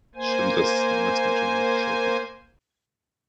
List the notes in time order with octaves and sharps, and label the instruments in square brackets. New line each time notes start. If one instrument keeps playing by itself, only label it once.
[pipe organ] A#3 C5 G#5